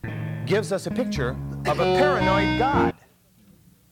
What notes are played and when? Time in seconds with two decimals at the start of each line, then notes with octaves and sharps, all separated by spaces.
0.04 A2 D#3
0.91 G#3
1.15 C#2
1.80 F#3
2.20 B1 D#4
2.73 A1 F2 A#2 C#4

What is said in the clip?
gives us a picture of a paranoid God.